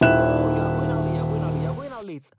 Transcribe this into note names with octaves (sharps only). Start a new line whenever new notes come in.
D#1 D#3 E4 E5 F#6 E7